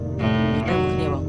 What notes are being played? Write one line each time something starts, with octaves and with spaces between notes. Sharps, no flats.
A2
F#3